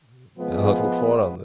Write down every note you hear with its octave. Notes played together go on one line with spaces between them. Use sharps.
F3 G#3 B3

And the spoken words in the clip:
Men fortfarande.